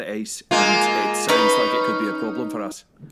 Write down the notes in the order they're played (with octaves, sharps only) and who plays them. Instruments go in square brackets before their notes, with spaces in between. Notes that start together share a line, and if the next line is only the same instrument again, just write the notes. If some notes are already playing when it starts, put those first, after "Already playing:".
[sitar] G#3 A#3 F4
[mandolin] C#4 B4 [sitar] D#4